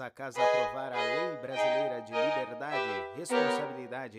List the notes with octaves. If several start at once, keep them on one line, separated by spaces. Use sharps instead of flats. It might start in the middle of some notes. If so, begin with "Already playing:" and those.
G#4 B4 D#5 G#5
G#4 B4 D#5
D#4 G#4 D#5 G5
D#4 A#4 D#5 G#5
G4 B4 E5
B3 G4 A#4 C#5